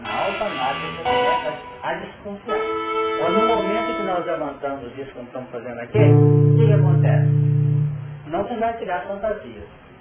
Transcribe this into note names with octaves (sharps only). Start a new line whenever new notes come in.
E4 F4
E2
C3 A#3 B4 F#5 B5
E4 A4
A#2 D3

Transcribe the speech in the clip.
Na autoanálise você começa a desconfiar. Ou no momento que nós levantamos isso como estamos fazendo aqui, o que, que acontece? Não se vai tirar fantasias.